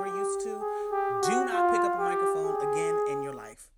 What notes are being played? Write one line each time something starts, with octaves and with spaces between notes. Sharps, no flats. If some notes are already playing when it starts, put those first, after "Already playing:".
Already playing: G4
G#4
G4
F#4
F4
G4
G#4